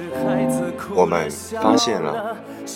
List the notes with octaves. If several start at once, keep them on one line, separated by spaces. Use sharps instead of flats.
C3 D#3 B3 D4
D#3 G3 C4 D#4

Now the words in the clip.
我们发现了，